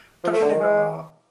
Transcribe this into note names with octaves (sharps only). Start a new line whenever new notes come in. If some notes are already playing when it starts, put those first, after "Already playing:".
F3
A3
D3
D#3
G#3